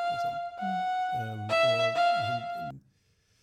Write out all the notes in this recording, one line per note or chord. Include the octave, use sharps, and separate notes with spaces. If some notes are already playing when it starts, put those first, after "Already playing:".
Already playing: F5
F#5
E5
F5